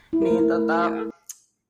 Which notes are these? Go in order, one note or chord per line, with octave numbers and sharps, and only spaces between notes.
E4
A#4
A3
E4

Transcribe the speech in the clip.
Niin tota... Joo.